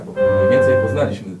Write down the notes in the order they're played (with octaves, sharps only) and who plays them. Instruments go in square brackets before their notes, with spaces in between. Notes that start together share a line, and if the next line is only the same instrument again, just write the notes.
[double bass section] G2 G3 [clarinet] C5